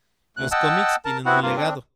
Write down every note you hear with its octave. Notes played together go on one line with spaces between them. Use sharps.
D2 F#6
D#5 F#5 G5 A5 E6
A#4 A5
B3 C4 E4 F#4 F#5
G2 A#3 F4
C4 D4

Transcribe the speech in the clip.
Los cómics tienen un legado.